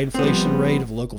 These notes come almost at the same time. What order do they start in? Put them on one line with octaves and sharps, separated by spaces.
C4 B3 G3 F3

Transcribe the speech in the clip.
inflation rate of local